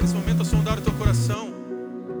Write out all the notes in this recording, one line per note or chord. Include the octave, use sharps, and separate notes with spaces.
F3
E3
D#3
D3
C#3
A#2